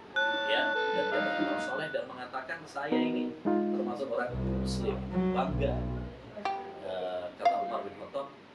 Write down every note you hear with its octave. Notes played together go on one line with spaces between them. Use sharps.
C#5 A5 F#6
A4 B4
D#4 F5
B3 D#4 F#4 A#4
G#3 D#4 F4
C2
F#3
B1
G4
F5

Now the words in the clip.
ya dan dia beramal soleh dan mengatakan saya ini termasuk orang muslim bangga Kata Umar bin Khattab